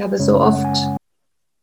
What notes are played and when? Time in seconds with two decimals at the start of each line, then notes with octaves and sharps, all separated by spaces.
0.19 F#2 C#3 G#3 C#4 C#5
0.42 F#5
0.65 G#5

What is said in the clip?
habe so oft,